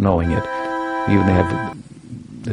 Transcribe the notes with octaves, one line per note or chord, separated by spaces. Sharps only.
C4 E4 G5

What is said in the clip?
knowing it. Even they have a,